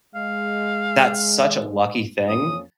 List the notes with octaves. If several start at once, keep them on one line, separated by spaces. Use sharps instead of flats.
G#3 F5
F2 A#3 C#4 D#6